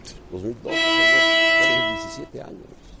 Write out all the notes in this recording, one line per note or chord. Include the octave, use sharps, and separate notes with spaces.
E4 E5